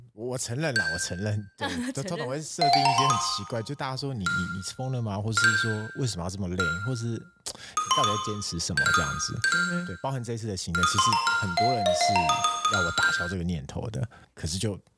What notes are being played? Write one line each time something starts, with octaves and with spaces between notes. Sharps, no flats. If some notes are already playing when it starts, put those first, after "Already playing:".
G6
F5
G5
A#5
C6
D#6
F6
F6
G6
F6
D#6
C6
D#6
G6
F6
D#6
G6
F6
F6
D#6
C6
A#5
F6
F5
D#5
F5
A#5
D#6
D#6
D#6
F6
F6
G6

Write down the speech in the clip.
我承认了，我承认，对， 就通常会设定一些很奇怪，就大家说你你你疯了吗？或是说为什么要这么累？或是你到底在坚持什么？这样子，嗯，对，包含这一次的行程，其实很多人是要我打消这个念头的，可是就。